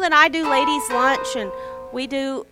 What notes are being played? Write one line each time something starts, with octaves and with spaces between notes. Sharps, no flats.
A4 A5 B5 E6
B3 A#4 C5 A#5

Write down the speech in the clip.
that I do ladies' lunch, and we do.